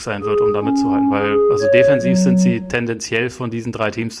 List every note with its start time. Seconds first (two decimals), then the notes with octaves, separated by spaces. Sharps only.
0.22 G#4
0.62 C#4
1.20 G#4
1.61 C#5
2.02 F#3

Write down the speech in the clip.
sein wird, um da mitzuhalten, weil also defensiv sind sie tendenziell von diesen drei Teams